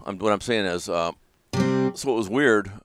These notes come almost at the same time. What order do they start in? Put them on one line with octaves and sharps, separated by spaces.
C3 G3 C4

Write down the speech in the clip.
I'm, what I'm saying is, uh, so it was weird.